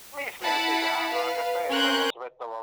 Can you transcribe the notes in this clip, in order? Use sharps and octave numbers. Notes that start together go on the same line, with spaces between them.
E4 F#5 A5 B5
B4 F5
C4 C#4 A#4 C6 F#6 G6